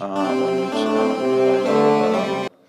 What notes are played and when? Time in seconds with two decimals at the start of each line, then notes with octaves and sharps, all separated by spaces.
0.16 D4
0.24 C3 C4
0.72 A2 D4
0.86 D4
0.96 C4
1.19 C3
1.66 D3 A3
2.14 C3 G3